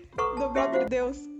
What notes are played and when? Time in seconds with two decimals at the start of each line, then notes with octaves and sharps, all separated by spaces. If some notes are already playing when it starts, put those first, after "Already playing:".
0.18 A4 B4 F#5 A#5 C#6 D#6
0.37 A5
0.55 C#4 G4 E5 F#5 C6 D6
0.72 F4 F#4 C5 F5 F#5